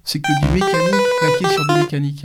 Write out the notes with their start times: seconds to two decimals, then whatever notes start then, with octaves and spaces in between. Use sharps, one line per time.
0.24 G5
0.43 C#2
0.61 G4
0.74 C5
0.93 B4
1.22 B4
1.44 G4
1.57 E6
1.69 F4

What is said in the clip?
C'est que du mécanique plaqué sur du mécanique.